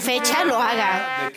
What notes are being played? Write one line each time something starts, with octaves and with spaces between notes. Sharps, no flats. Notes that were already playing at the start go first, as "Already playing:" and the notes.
D4
C4